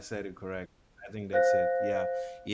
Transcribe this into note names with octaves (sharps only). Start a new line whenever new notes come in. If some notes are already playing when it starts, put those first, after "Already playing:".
C5 F5 F#6 A#6